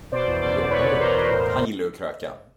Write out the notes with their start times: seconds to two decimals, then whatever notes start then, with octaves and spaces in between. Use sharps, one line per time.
0.12 B2 C5 D5
0.27 E2
0.41 B2 C5 D5
0.56 B2
0.70 E2 B4 C#5
0.85 E2
0.94 B4
0.99 E2 A#4 C5
1.14 E2
1.29 A2
1.44 A2